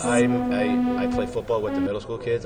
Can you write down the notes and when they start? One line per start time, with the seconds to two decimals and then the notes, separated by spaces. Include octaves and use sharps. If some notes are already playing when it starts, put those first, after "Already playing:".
0.03 B3
1.68 C#4